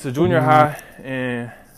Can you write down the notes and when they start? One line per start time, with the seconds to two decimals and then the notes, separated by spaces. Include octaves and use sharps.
0.19 F3
0.24 A2
0.29 C3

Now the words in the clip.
to junior high, and